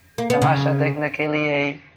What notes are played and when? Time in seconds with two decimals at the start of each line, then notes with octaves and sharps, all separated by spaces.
0.18 A#3
0.30 B3
0.42 C#3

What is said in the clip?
तमाशा देखने के लिए